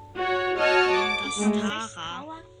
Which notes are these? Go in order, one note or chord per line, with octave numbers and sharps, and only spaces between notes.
F#4 C#5
F#4 C#5 D#5 A5 F6
D6
G#3 A3